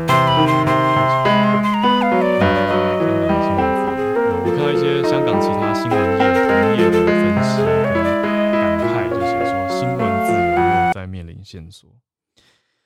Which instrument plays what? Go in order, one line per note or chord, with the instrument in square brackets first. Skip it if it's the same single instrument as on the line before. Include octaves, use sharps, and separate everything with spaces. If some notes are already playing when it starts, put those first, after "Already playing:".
Already playing: [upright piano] E2
[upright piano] C3 [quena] C6
[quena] B5
[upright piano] D#3
[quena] C6
[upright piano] C3 [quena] C6
[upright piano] C3
[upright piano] G#3 [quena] B5
[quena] C6
[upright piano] G#3
[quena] C6
A#5
[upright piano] B3 [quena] B5
[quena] F5
[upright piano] F#3
[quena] D5
[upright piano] G2 [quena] D#5
[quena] D5
[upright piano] F#3 [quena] D#5
[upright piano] E3
G3
[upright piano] C4 [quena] A4
[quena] G#4
[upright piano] C4
[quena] G#4
[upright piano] A#3 [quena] A#4
[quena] A4
[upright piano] F3 [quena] A4
[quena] A4
[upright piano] F3
D#4
G3
E4
[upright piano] C4 [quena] G#4
[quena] A4
[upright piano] C4 [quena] A#4
[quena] A#4
A4
[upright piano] G#3 [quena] A#4
[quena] A4
[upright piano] F3 [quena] A4
[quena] A4
[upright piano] G#3
C3
[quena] G#4
[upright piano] G#3 [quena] A4
[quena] C#5
[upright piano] E4
[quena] D5
[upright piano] G#3 [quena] D#5
[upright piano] E4
[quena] D#5
[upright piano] A#2 [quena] E5
[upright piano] C#4
[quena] F5
[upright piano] C#4
F#3
[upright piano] A3 [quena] F5
[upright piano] F3
[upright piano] F2 [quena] F#5